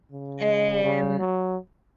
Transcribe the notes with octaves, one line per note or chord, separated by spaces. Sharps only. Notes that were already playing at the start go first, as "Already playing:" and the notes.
C#3
C#3
F#3